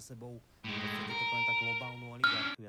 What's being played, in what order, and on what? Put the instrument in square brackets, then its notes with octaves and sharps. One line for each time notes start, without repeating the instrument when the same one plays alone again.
[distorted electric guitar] A2 G#3
A#4
[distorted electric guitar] C#4 D4 [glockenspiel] F6